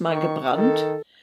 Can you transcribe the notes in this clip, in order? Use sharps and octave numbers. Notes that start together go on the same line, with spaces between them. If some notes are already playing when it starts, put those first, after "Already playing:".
D#3 C#6
D#3 A4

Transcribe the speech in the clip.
mal gebrannt